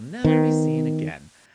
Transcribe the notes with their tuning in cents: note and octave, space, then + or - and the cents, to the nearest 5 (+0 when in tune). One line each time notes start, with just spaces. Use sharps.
D#3 +5 B3 +35